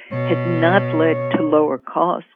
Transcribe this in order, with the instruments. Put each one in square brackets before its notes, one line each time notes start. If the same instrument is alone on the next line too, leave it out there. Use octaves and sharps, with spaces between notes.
[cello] B2 [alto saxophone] C#5